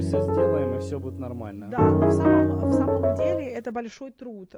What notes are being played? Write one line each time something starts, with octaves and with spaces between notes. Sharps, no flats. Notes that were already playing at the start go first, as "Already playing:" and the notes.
Already playing: F#2 E3
A4 C#5
A4
G#4 C5
F#2 D#3 F#4 A4
E4 G#4
D#4 F#4
C#4
C4 D#4
A4 C#5
C#5 E5
C5 D#5